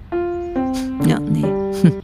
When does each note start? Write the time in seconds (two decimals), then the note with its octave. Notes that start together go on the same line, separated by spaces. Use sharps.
0.12 F4
0.56 C4
1.00 D3
1.43 G3